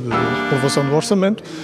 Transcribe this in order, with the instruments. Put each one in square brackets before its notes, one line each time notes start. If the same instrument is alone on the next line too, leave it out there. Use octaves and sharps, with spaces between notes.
[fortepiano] E2 G3 E6 [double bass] A#3 [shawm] D4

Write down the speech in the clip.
reprovação do orçamento,